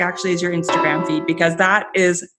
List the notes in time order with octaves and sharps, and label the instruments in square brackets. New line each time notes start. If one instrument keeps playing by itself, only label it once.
[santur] F#4 G4 C5
[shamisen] C#4 D#4 [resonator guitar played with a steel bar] E4 C#5 A5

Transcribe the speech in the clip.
actually is your Instagram feed because that is